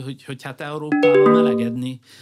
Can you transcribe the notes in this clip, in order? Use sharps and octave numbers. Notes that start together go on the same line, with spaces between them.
D4
B4
G4
A#3